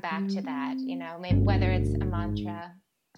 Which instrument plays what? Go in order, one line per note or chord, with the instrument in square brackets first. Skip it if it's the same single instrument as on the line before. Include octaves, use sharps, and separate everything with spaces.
[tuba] G3
C4
[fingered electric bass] G1 C#4 [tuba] D2
[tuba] G#2